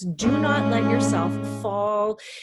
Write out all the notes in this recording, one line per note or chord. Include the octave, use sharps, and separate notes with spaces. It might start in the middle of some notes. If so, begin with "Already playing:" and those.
A2 G#3 C#4